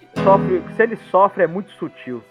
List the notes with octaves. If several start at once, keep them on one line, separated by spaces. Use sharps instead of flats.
E2 C#3 G#3 B3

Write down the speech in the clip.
Sofre, se ele sofre, é muito sutil.